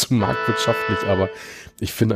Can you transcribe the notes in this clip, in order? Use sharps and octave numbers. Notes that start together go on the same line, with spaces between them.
A4 B4 E5